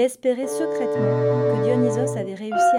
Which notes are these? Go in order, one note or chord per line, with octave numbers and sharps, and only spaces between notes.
D3
B2
F#4 F5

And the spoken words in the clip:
espérait secrètement que Dionysos avait réussi